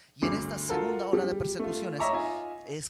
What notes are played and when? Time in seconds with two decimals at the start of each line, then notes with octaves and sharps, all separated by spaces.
0.22 G1 D2 D6 C7
0.69 F4 F#4 A4 A#4
1.13 G3
1.59 A3 F4
1.99 C#5 D#5 E5 A#5 C#6 D6
2.13 D#4 F4 D#5 E5 G#5